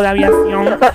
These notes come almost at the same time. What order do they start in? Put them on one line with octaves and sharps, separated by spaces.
D4 D5 A4 F4